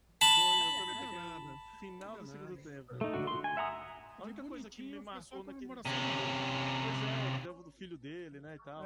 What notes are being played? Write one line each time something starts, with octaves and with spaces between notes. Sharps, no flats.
A5 B5
A3 D#4
D3 F#4
C6
G#5
E5 F#5 A#5 D#6
C3 C#4